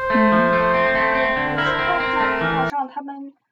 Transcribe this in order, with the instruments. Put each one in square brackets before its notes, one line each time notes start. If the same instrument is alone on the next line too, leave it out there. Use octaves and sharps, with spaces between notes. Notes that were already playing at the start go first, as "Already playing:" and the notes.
Already playing: [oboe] C5
[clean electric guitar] A3
F3
A3
C4
A3
C4
D3
[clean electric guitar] E4 [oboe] A#4
[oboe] C5
A#4
[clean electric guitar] C4
C4
A3
E3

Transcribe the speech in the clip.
嗯。对，有时候在课堂上，他们